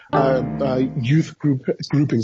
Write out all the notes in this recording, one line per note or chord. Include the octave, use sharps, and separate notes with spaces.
D2 C3 D#3 F3 D4 G4 A4 F5